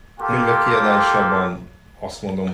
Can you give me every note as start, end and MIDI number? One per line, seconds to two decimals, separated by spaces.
0.20 1.51 58
0.20 1.51 65
0.20 1.51 67
0.20 1.51 69
0.20 1.51 79
0.20 1.51 84